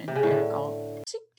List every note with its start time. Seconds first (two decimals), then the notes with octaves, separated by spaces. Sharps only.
0.08 C3
0.15 C#3
0.23 A2
0.31 D3